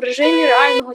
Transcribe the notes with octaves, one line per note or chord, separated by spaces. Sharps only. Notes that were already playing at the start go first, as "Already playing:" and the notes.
B4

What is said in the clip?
режимі реального